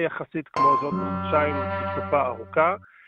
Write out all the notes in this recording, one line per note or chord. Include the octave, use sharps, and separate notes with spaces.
C6
F#2 G3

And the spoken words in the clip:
יחסית כמו זאת, וחודשיים זו תקופה ארוכה,